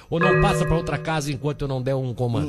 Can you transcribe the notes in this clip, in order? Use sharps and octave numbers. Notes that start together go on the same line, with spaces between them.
D#3 F#4 D5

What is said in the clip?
Ou não passa para outra casa enquanto eu não der um comando?